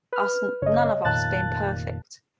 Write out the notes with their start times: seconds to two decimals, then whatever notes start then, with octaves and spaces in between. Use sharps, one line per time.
0.13 B4 F6
0.62 F#1 C#3 C#5 D#5
1.05 F1 A#2 D#3 A5 F#6 A6